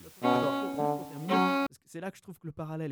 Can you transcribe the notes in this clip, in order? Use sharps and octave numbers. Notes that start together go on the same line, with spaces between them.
B2 C#4
D3
F#3 C#4